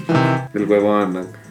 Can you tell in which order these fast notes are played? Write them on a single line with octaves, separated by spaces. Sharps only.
E3 D#3 C3